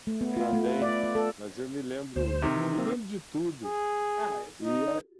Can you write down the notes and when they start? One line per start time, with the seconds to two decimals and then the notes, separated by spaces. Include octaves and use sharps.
0.07 A3
0.21 B3
0.37 F4
0.53 A3
0.66 B4
0.82 D5
1.04 F4
1.15 A4
2.16 D2 C5
2.42 C3 D#3
2.56 E3
2.78 A#3 C4
3.65 G#4
4.63 D#4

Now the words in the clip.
é, é, também. Mas é. eu me lembro, me lembro de tudo. Ah. E,